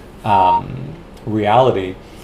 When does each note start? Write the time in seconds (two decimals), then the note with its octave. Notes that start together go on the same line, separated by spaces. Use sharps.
0.29 A#5